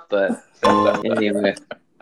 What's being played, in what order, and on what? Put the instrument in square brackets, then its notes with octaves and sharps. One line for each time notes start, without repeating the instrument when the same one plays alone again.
[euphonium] G#2 [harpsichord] B4 A5 [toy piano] C6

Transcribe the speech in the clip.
But anyway